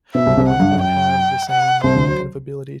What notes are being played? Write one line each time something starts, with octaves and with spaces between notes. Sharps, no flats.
B2 B3 E5
C2 C3
C2 C3
F#5
G2
F#2
G5
F#5
C2 C3 C5
D2 D3
F#3